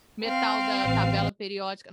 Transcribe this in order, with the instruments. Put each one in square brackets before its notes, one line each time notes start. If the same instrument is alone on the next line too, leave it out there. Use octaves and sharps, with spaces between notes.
[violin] C4 F5
[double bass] A1